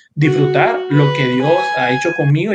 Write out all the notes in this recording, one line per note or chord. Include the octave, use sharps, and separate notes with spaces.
F#4
B4
G#5